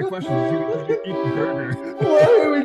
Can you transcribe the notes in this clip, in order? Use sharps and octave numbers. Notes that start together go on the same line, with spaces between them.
E4 G4 C#5
C#4 E4 G4 C#5
G4 C#5 E5 G5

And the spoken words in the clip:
my question. Did you did you eat the burger? well, here we